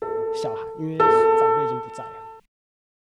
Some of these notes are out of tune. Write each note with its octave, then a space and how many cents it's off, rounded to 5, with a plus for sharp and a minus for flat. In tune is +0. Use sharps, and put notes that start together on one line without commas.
A4 +20
A4 +20